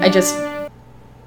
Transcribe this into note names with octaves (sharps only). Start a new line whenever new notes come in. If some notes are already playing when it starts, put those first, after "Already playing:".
Already playing: D4